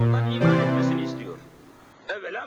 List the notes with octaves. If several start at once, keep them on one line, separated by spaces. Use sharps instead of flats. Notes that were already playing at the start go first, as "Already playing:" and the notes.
Already playing: A#2
C3 E3 C5 D5